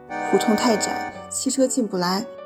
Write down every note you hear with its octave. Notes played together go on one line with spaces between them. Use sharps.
G#3 B3 D#4 D5 F#5 G5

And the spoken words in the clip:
胡同太窄，汽车进不来。